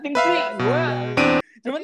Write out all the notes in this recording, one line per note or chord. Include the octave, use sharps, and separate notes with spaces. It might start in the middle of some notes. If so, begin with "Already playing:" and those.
B4 E5 F5
B2
E2 C4 D4 D7 D#7